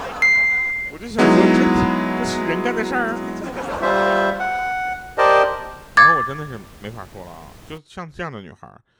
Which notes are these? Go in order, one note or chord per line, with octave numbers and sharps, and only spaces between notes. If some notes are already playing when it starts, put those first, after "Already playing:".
C7
F#3 G#3 B3 D#4 E4
G3 F4 C5 E5
F#5
G4 A#4 C5 D5 D#5 A5
D6 G#6 A6